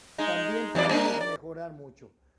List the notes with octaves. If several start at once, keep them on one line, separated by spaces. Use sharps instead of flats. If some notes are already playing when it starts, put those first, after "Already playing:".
G#3 D#4
E2 E3 D5
A#3 D4 A#4
D5